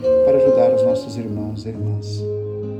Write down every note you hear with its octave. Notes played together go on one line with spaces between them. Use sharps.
C5